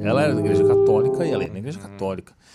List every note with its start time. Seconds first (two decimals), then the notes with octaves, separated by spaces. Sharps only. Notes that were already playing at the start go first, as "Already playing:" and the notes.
Already playing: G#2 E3
0.37 G4
0.84 C#2 C3 F3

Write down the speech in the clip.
Ela era da igreja católica e ela é da igreja católica.